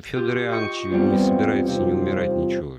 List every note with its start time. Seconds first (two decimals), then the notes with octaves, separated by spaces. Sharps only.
0.16 F4 G4
0.49 D#5 G5 C#6
0.91 E2 G3 B3 C4 F4
1.67 C3 C4 D#4 F4